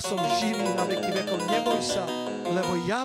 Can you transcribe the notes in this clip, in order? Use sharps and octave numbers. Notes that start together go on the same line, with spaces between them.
F#3 F#4
F4
A#3
F4
F#3 F#4
A#4
A#2
B4
G#2 B4
D5
G#2
F5
D5
G#2 D#5
D5
G#2
B4
F4
A#3 D#4
F4
B2 D#4
B2 D4
B2 D#4
G#2
F3
B3 A#4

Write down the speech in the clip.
som živý na veky vekov. Neboj sa, lebo ja